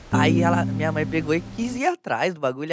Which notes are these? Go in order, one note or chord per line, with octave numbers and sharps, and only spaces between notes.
A2 G3 C4